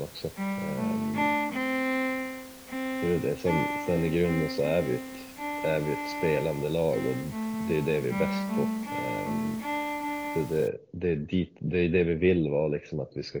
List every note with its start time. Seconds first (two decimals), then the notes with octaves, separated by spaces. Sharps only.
0.37 G3
0.76 A3
1.15 D4
1.53 C4
2.69 C4
3.46 D4
3.85 C4
4.23 C4
4.61 C4
5.38 D4
5.77 D4
6.92 C4
7.31 A3
7.70 A3
8.08 G3
8.48 A3
8.85 D4
9.24 A3
9.62 D4
10.01 D4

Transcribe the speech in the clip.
också. Ehm, så det är det. Sen, sen i grunden så är vi ett, är vi ett spelande lag och det är det vi är bäst på. Ehm, så det, det, är dit, det är det vi vill vara, liksom att vi ska